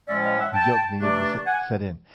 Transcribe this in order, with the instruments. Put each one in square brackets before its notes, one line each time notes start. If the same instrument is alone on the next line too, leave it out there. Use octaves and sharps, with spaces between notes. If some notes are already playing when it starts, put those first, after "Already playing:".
[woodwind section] A2 F3 G#3 C#4 D5 E5
D#5 F5
E5 F#5
G5 A5
C3 E3 A3 D4
F#5 G#5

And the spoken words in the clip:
Guilt begins to set in.